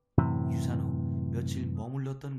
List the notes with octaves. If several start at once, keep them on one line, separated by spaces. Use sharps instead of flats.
F#2 A2 C3 E3